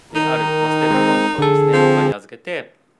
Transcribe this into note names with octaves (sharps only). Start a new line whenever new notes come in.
D#3 D#4 A#4
G#3 C4
D3 G#4 A4
F3 C4